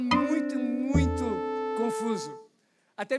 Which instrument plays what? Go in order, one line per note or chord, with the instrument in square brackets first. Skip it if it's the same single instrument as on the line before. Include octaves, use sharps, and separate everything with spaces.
[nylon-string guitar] C4 D4 [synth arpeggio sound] B5 C6 D#6
[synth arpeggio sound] E2 [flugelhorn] A4